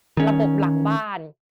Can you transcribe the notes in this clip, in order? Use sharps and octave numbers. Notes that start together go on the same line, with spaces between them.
D#3 C#4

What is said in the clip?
ระบบหลังบ้าน